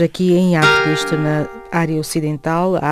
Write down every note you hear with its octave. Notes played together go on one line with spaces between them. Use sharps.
G4 A#4 F5 G#5 A#5